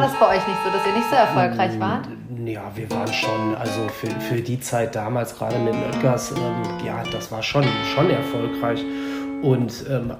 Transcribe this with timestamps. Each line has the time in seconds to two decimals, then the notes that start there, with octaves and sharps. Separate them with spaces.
0.13 A4 G#5 A#5
2.90 F#2 D#3 A#3 B3 C5 A5
3.07 E2 E5 G5
3.22 E4 C5 C#5 F#5
3.65 C4 C#4 D#5
3.89 C#5
4.06 E3 A3
5.50 G#3
5.73 B2
5.93 A#3
6.36 F3
6.64 B4
7.05 D5
7.63 C#4 A4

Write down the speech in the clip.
das bei euch nicht so, dass ihr nicht so erfolgreich mm, wart? Ja, wir waren schon, also für, für die Zeit damals, gerade mit Nöttgers, ähm, ja, das war schon, schon erfolgreich. Und ähm,